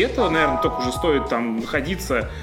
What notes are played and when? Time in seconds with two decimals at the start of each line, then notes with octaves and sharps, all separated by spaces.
0.18 E5 F#5 G#5 A#5 B5 D#6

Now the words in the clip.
этого, наверное, только уже стоит там находиться